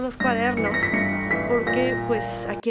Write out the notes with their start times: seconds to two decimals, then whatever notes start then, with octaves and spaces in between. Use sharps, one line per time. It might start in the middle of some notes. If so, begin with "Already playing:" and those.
0.20 G2 A#6
0.57 E3 C#7
0.66 B6
0.74 A#6
0.83 B6
0.93 G2 C#7
1.30 E3 B6
1.66 A#2 A#6